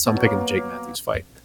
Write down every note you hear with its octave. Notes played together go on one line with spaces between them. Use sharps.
B2
F#3
A#3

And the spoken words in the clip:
So I'm picking the Jake Matthews fight.